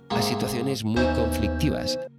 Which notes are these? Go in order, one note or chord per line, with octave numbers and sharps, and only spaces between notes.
G#2 C3 A#3
D#2 E3 B3 C#4 D#4 C5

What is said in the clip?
a situaciones muy conflictivas,